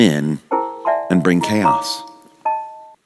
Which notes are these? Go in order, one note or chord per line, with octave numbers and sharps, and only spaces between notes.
E4 G#4 A#4 C5 G5 A5
D5 E5 F#5 G#5 A5 C6
E4 G#4 D#5
D#4 E4 C#5 F5 A#5 D6
D#5 A5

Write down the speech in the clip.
in and bring chaos.